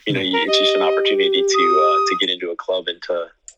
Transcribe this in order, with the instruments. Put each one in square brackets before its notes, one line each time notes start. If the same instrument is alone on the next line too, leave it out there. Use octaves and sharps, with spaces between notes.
[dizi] A#4
[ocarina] G4 [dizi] D#5
[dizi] D#6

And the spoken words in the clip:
You know, it's just an opportunity to uh, to get into a club and to